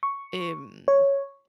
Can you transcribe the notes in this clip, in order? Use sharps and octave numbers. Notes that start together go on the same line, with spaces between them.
C#6
C#5